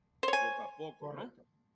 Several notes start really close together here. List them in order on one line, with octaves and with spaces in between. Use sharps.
C5 C#5 G#5